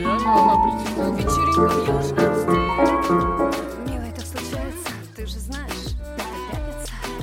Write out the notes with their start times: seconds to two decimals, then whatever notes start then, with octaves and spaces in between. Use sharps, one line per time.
0.05 A2 C#6
0.26 A5
0.35 G3 C#4 E4
0.46 A#5
0.65 A2
0.96 G3 C#4 E4
1.26 C#3 D6
1.57 F3 A3 D4
1.88 C#3
2.17 F3 A3 D4
2.48 F3 C#6
2.69 A#5
2.78 C#4 E4
2.89 C#6
3.09 F3 C#6
3.39 C#4 E4